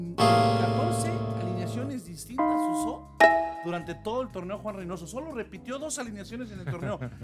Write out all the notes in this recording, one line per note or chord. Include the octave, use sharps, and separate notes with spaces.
C2 A2 A3 A#3 G#4 F5
D#4 F5 B5 C6
E4 E5 G#5 A#6